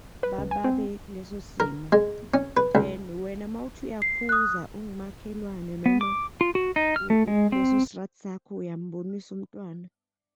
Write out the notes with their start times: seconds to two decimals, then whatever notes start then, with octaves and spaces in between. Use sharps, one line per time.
0.23 B4
0.38 C#2
0.51 G#5
0.64 C4
1.60 A#4
1.92 G#3
2.34 C#4
2.57 B4
2.75 C#2
4.02 C7
4.29 D#6 F#6
5.86 B3
6.01 D6
6.41 F4
6.55 F#4
6.76 D#4
6.96 F6
7.10 A3
7.28 G#3
7.52 C4